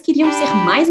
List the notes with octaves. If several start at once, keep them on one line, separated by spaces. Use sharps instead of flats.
D4 G4 B5